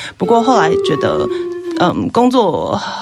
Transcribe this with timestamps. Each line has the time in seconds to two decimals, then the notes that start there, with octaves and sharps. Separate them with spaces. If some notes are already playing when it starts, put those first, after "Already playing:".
0.23 A4
0.52 G4
0.83 F#4
1.28 F4
1.64 F4
1.73 E4